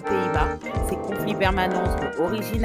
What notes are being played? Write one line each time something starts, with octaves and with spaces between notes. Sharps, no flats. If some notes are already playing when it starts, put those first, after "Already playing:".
D4 A4 A#4 G5 A5
E2 G2 C3 A3 C4
G3 A3 C4 D#4 F#5
D#4 E4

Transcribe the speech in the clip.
Pays-Bas, ces conflits permanents entre origine